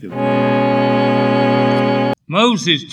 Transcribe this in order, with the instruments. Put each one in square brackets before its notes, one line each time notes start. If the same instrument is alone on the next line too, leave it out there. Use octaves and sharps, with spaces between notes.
[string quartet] B2 G#3 C#4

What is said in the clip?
of that. Moses